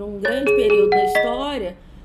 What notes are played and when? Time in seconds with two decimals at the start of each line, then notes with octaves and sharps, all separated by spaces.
0.25 C#5 A6
0.47 G#4
0.70 G#4
0.92 F#5
1.15 D#5 B6